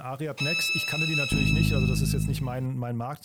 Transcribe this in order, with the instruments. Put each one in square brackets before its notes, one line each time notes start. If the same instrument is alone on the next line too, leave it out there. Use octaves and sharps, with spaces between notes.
[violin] E6
[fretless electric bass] G#1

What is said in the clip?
Ariad Next, ich kannte die natürlich nicht, also das ist jetzt nicht mein, mein Markt,